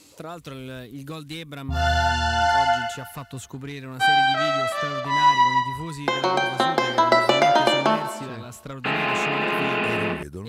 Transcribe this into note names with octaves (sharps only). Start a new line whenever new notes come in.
D#2 F5 A5 F#6
G5
E5
D5
B5
C5
F#3
G5
C4
C5
E4
E5
D5
F5
D#4
D5
A3
F3 G#3 A3 C4